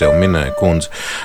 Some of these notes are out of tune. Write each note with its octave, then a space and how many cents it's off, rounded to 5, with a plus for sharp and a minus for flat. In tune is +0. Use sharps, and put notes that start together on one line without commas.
D5 +15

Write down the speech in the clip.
jau minēja kundze,